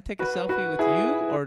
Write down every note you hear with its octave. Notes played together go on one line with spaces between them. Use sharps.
F#4 B4
F#4 B4
E4 G#4